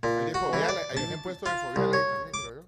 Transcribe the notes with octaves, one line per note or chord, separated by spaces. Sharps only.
A#2
F#4
E3
D5
A5
F4
C2
C#5
D6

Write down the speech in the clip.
Hay de fobial, hay un impuesto de fobial ahí también, creo yo.